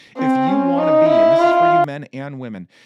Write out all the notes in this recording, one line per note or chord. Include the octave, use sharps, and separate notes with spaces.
C4
C#4
D#4
E4
F4